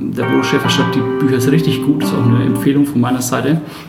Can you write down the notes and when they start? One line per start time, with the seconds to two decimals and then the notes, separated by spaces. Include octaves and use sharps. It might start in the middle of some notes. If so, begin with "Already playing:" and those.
0.22 G4 A#4 C#5 G5
0.63 F3 C#4 B5 D6 G6
0.89 C4 G4
2.02 G3 C#4 D4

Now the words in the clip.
der Bodo Schäfer schreibt die Bücher richtig gut. Ist auch eine Empfehlung von meiner Seite.